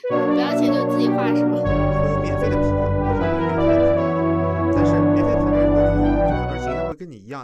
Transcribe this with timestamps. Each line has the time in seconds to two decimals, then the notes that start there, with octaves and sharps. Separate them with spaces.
0.03 B4
0.09 B2 F#3 A#3 D4 C#5
0.28 D5
0.41 F#5
0.48 E5
0.67 C#5
0.87 C#5
1.06 G4
1.25 A#4
1.63 G1 F#2 D3 G3 C#5
2.41 B4
3.01 G4
3.09 A#4
3.18 F#2 E3 B3 E4 B4
3.38 A#4
3.57 D5
3.67 E5
3.76 D5
3.96 C#5
4.73 G1 G2 E3 B3 D4
5.45 C#5
5.51 D5
5.76 F#5
6.02 G5
6.27 B1 B2 F#3 B3 F#5
6.47 F#5
6.67 E5